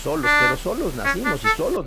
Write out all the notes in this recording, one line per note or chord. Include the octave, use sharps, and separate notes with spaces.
D4
C#4
D4
A4